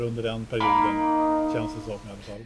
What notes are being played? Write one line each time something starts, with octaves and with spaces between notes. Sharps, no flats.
A#3 D#4 B5